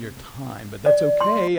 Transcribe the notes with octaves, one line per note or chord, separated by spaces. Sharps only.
D5
C6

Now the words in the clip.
your time, but that's okay.